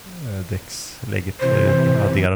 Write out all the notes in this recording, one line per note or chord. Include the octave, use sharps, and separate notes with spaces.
C3 E3 C5